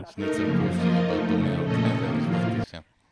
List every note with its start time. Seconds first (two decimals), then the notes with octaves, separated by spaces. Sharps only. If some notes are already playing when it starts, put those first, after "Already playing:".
0.15 A3 D#4 A#4
0.45 F#2 C#3 F3 A#3
0.75 F3 A#3 F4 A#4 D#5
1.05 F3 A3 D#4
1.34 F2 C#3 A3
1.64 A#2 A3 C#4 A4 D#5
1.93 C3 D#3 A#3
2.23 A2 F3 A#3 F4